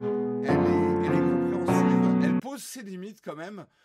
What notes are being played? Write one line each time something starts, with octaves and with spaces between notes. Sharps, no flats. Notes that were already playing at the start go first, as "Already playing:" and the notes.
Already playing: B2 G#3 B3
F#2 D3 F3 A3 F4
C#3 F3 B3
B2 F#3 A3 C#4